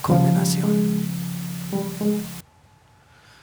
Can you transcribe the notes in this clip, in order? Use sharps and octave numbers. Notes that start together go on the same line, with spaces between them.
D#2 C#3 F3 G3
G3
G#3
G3
G#3